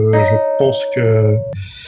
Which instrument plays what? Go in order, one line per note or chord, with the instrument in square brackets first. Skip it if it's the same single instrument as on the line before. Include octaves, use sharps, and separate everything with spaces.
[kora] D#4 [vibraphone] C#5